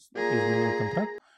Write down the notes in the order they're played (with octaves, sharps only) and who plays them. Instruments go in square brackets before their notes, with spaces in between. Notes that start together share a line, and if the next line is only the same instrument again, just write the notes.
[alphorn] A#2 [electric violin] G#4 A#5